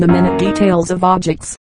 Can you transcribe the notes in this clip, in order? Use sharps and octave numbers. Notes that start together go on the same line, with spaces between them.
F#2
A#3
D#4